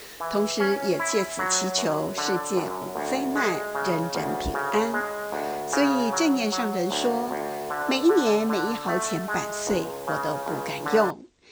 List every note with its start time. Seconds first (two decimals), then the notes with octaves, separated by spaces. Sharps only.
0.20 E3
0.60 C#4
0.99 E4
1.39 F#3
1.78 F#2
2.18 D3
2.56 F#2
2.96 D2
3.35 G#3
3.75 C#3
4.15 D2
4.54 C#3
4.93 G#3
5.32 D2
5.73 C#3
6.13 F#3
6.52 F#3
6.91 D2
7.31 D2
7.70 D3
8.09 D3
8.49 D3
8.88 A3
9.28 G#3
9.67 C#2
10.07 C#3
10.46 C#2
10.86 D3